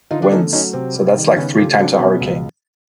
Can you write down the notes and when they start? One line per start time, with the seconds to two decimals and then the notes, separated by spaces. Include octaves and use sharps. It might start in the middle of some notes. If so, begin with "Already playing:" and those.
0.11 D3 D#4 F4
0.22 D4
0.32 A3 C#4 D#4
0.53 F#3 C#4 D#4
0.73 C3 C4
0.95 G3
1.16 D#3
1.36 C#3 B3 C#4
1.58 A3 F4 G4
1.79 F#3 C4 D4
1.92 C4
1.99 B2 B3 C#4
2.21 C#2